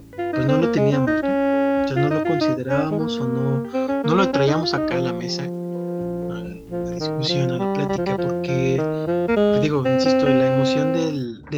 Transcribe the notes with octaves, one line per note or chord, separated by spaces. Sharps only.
F4
D#4
C4
A#3
G#3
C4
D#4
C#4
F4
D#4
F4
D#4
C#4
G#3
A#3
C4
C#4
A#3
C4
C#4
D#4
F4
D#4
F3
F3
F3
D#3
F3
G3
G3
F3
G3
F3
F3
D#3
F3
A#3
G#3
C4
C4
C4